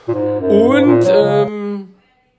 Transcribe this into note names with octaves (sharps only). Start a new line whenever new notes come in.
A#2
G#2
F#2
G#2
A#2
F#3
C#3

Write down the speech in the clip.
Und ähm,